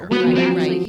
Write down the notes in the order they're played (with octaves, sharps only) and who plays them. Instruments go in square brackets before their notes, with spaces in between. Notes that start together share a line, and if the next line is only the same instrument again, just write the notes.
[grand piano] F#3 F#4 [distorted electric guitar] B3
[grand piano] F3 F4
[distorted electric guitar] C4